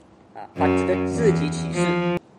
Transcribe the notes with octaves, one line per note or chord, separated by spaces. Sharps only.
F#2
E2
F3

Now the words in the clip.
啊，他指着自己启示，